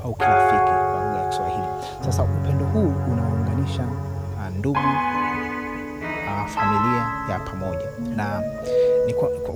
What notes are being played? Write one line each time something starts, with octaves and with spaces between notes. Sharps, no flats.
F#4 G#4 C#5 F5 F#5 G#5
F#2 C#3
B3 G#5 C6
E3 D#4
A5 C6 D#6 E6 G#6 B6
C#5
A#3
D#5
B4